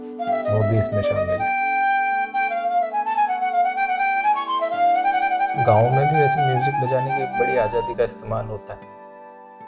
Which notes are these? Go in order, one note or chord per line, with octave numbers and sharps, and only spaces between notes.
F5
E5
D#5
E5
E5
D#5
D5
D#5
D#5
G5
G5
F5
F5
E5
G#5
A5
G#5
F#5
F#5
F5
F#5
G5
F#5
G5
G#5
C#6
C6
E5
F5
F#5
G5
F#5
G5
F#5
G5
F#5
G5
F#5
G5
F#5
G5
F#5
G5
F#5
G#5
G5
G#5
A5
A5
G5
F#5
G5
A5
A#5